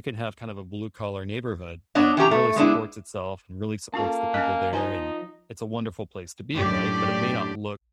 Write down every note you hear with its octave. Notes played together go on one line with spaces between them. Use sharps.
B3 D4 C#5 D#5
E3 C#4 G4 A#5
A3
G#3 B3 D4 E4
A#3 C#4 F4 A4 A5
C#4 D#5 G#5 F6 F#6
F3 D#4 C5 D#5 G#5 A#5
F#2 A2 D4 G4 D5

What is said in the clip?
can have kind of a blue collar neighborhood that really supports itself and really supports the people there. And it's a wonderful place to be, right? But it may not look